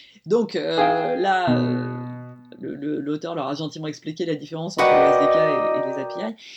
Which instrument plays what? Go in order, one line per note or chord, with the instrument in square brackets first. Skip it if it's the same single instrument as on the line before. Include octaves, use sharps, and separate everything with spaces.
[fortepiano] G#4 F5 G5
B2
[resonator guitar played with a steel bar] F#4 B4 F#5 [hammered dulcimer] A#4 D5 G5 [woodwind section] D#5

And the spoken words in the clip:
donc euh, là, euh, l'auteur leur a gentiment expliqué la différence entre le SDK et, les API. Euh,